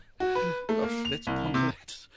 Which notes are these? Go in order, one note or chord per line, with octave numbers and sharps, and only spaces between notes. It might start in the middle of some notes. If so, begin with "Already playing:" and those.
F#4
B4
A3
A#3
F7
C2
C3